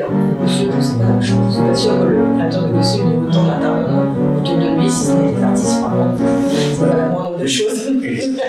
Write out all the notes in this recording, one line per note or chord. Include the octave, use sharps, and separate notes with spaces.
D3 G3 A#3
C#3 F#3 B3
C#3 E3 B3
A#2 G3 B3
A#2 G3 C#4
B2 G3 A#3 C#4
C#3 F#3 B3
A#2 A#3 C#4
E3 B3
A#2 F#3 C#4
E3 B3
E3 G3 A#3
E3 A#3 C#4
C#3 G3 C#4
D3 F#3 B3
E3 A#3 C#4
E3 B3
D3 G3 C#4
B2 G3 B3
B2 A#3 C#4
B2 F#3 B3
B2 F#3 A#3 C#4
D3 F#3 A#3
C#3 E3 B3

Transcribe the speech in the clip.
Alors, le costume, je ne sais pas, je ne suis pas sûre que le créateur de costume ait autant d'intervenants autour de lui, si ce n'est des artistes, par contre. C'est pas la moindre des choses.